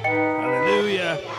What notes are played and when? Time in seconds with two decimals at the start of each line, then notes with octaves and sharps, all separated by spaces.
0.04 D#4 B4 D#5 G5 C#7
0.43 B4